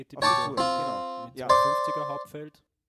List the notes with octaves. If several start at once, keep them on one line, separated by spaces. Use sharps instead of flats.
C#5 G5 A5 C#6 D6
C4 F4
C5 D5 C6